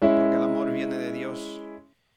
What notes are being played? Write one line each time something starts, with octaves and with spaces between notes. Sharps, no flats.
G#3 C#4 E4 C#5 E5